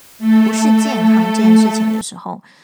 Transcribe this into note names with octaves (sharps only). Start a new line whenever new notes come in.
A3 A4